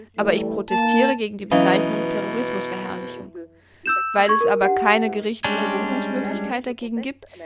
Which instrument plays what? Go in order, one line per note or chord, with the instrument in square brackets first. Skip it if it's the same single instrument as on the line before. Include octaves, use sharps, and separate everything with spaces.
[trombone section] E3 G3 A3
[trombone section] A#3 [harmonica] A5
[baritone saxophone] B2 [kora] E3 [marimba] F#3 C#4 F5 [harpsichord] D#4
[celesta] E6 G6 E7
C#6 G#6
A#4
G4 F#5
[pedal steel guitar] G3 G#3 C#4 D4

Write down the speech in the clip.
aber ich protestiere gegen die Bezeichnung Terrorismusverherrlichung. Weil es aber keine gerichtliche Berufungsmöglichkeit dagegen gibt,